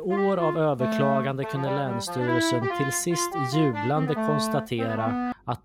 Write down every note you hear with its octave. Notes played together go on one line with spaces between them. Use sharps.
F4
G4
F4
A3
A3
F3
G3
G3
F3
D4
E4
G4
F4
F4
G4
F4
D4
C4
B3
A3
C4
B3
A3
B3